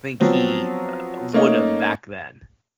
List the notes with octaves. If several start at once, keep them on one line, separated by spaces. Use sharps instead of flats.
F3 F#3 B3 C4
A3 A#3 C#4 D#4